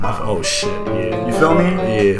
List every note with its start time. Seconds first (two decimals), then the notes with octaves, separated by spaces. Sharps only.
0.04 B4
0.44 D5
0.62 G#3
0.87 A2
1.12 F3
1.33 G3
1.50 C5
1.78 F#3